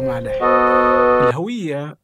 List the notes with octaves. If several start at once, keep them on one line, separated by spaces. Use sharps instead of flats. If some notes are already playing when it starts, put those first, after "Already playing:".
Already playing: C5
B3 F#4 A4 D#5
B4